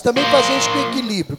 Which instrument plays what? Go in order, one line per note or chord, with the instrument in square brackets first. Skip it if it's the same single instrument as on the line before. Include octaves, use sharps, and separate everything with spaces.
[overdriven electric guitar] A#3 C5